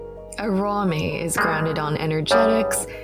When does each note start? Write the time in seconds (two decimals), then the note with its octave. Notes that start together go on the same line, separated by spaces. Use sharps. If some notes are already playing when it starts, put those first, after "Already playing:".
1.37 G3 G#3 A#3
2.31 F#2 G3 C#5 D#6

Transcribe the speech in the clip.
Arawme is grounded on energetics,